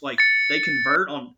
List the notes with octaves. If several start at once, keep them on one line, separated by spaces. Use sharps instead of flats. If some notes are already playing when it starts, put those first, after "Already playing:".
A6 C#7